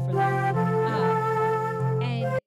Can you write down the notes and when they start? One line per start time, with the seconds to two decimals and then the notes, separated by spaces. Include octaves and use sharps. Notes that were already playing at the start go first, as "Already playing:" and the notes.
Already playing: C3 F3
0.12 F4 G4
0.54 F3 A4
0.96 F3
1.37 F3
1.79 C3
2.21 C5 F5